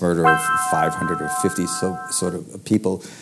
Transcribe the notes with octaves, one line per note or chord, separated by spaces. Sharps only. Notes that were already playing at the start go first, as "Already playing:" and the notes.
F#5 C6 E6 G6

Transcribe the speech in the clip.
murder of 500 or 50 so, sort of people,